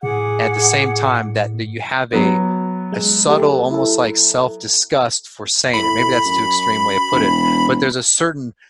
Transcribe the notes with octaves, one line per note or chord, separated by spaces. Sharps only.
A2 G#4 F#5 D6
F#3 B3
G#3
A3 G4 A4
E4 A4
A2 B5
F#2
E1